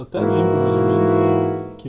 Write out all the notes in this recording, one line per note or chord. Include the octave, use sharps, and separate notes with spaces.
G#2 E3 A#3 E4 F#4